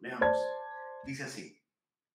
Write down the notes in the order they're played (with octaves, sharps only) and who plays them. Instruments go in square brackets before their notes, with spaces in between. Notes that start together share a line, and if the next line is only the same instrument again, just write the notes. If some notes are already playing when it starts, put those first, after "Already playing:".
[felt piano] C5 D5 A5 G#6